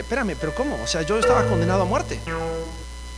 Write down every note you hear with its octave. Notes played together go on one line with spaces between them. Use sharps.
D5
A1 A3 A#4 B4
G#2 E3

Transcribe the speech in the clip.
Espérame, pero ¿cómo? O sea, yo estaba condenado a muerte.